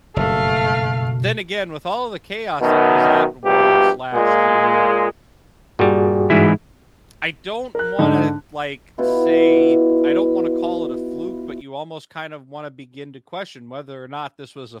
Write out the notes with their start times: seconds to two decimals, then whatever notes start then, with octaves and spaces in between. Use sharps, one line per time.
0.16 F#1 G2 B2 A3 F5
2.61 F#2 B2 D#3
3.44 A#1 G2 B2 G4
4.12 A#2 G#3
5.79 G2 A#2 G3 F#4 G#4
6.30 G#2 E3 E4
7.75 A#4 F#6
7.98 G#2 D3 D#4
8.98 B2 E4 F4 B4